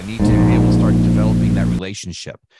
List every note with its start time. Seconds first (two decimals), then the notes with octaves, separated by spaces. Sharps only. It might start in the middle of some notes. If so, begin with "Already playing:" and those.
0.20 A#1 G#2